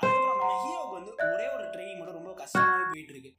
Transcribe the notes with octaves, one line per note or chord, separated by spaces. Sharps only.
C5
F#5 A#5
D5 E5 F#6
F#4 F6 G#6